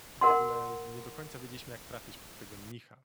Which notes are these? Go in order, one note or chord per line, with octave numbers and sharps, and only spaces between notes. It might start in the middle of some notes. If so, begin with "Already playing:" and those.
A#4 F#5 C6